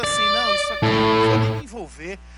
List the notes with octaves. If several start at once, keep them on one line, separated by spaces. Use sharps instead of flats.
D5
A2